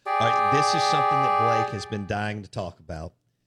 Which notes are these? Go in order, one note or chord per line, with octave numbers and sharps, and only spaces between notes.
G4 G#4 D5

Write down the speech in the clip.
All right, this is something that Blake has been dying to talk about.